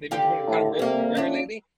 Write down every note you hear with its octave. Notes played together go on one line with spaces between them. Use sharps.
D3 F4 G4
A2
C3 G3 A#3
D#2 C#4 D4 E5